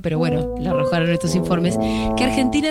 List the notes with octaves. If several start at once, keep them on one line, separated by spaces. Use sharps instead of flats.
B3
C5
E2
A2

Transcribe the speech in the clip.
pero bueno, la arrojaron estos informes, que Argentina